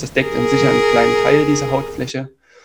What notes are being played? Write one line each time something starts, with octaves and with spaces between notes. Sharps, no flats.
G#4 A#4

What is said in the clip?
Das deckt an sich einen kleinen Teil dieser Hautfläche.